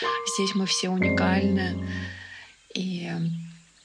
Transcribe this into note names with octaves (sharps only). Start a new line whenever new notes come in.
A#4 C6 D6
F#2 G#3 C4 D5 C7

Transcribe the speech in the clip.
Здесь мы все уникальны, и